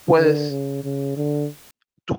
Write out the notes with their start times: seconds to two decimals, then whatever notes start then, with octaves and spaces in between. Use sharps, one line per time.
0.17 D3
0.50 C#3
0.84 C#3
1.17 D3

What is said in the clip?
puedes tú